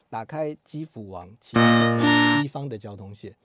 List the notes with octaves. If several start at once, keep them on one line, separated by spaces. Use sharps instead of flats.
A#2 A#3 D#5
D4 A#5